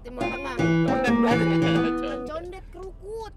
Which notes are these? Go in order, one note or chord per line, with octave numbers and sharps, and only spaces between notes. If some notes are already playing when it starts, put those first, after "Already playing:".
F4
E3
C4
A#3
E3
E3
B3